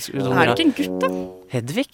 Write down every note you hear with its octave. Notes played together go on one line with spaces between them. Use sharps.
G2
F#2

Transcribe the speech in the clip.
Sånn Er det ikke en gutt, da? Hedvig?